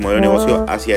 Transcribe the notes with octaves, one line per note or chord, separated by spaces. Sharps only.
G3
A3